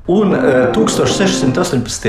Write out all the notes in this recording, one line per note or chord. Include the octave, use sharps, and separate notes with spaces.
D#2 A#3
D#2 C3 C4
D#2 D#3 D#4
D#2 F3 F4
D#3 D#4
D#2 C3 C4
D#2 C3 C4
D#2 A#3
D#3 D#4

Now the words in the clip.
Un 1618.